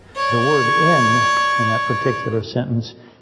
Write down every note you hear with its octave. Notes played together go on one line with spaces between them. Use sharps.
C#5 D5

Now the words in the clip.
The word in, in that particular sentence,